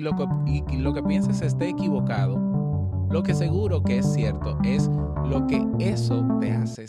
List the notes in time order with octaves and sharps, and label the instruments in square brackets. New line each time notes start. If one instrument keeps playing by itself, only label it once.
[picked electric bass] F#3
D3
D2
D2
D4
G3
C3
C3
D4
G3
C3
C3
G3
D3
F#2
F#2
G3
D3
F#2
F#2
G3
D3
D2
D2
G3
D3
D2
D2
C4
A3
A#2
A#2
C4
A3
A#2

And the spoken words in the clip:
lo que, y lo que pienses esté equivocado, lo que seguro que es cierto es lo que eso te hace